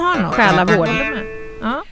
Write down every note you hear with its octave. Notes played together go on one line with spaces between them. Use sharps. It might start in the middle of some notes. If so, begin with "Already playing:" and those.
A2
B2
E3
D#3
E3
A3